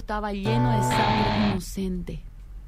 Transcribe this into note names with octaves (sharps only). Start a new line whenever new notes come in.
B2 A3 D4
D2 G#2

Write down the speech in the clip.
estaba lleno de sangre inocente.